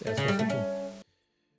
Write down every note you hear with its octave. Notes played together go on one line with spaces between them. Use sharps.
A3
C#3
G3
A3
C#4